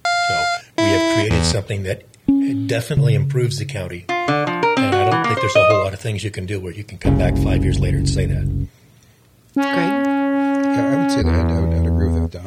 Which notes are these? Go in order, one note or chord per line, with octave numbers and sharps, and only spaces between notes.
F5
E4
E2
C#4
C#3
F4
D3
F3
A#4
C4
F#4
E3
A#3
C5
D#5
C5
F#1 C2 C#3
C#4
E2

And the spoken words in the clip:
So we have created something that definitely improves the county. And I don't think there's a whole lot of things you can do where you can come back five years later and say that. Greg? Yeah, I would say that I'd, I would, I'd agree with that, Don.